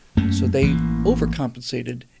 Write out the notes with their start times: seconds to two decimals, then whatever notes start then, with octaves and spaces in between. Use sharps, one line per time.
0.17 F#2 A3 A#3 C#4
0.62 A1 E3 A3 A#3